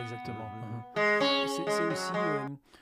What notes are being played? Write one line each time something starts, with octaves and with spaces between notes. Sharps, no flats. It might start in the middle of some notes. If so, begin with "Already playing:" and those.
Already playing: B3
G#3
C#4
G#3
F#3
G#3